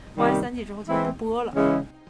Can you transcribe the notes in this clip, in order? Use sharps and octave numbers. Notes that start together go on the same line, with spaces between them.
C3 D#3 G3
E3 G#3 C4 E4
C#3 E3 G#3 C#4 E4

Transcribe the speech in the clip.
播完三季之后，它就不播了，